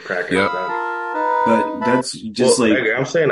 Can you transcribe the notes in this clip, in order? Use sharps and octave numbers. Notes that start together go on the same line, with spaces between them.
F5 B5 D#6 E6
F4 A#4 A5
D#4 B4
B4 E5 A5 B5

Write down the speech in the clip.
Yeah, yep. But that's just well, like I'm saying.